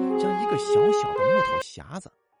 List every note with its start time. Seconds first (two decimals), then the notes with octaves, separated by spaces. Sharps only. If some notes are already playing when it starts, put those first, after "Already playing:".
Already playing: F#3 C4
0.12 G#4
0.66 G#4
1.19 C5